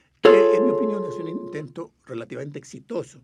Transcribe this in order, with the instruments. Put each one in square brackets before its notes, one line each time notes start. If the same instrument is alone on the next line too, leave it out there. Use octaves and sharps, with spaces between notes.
[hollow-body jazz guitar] F4 G#4 A4 C#5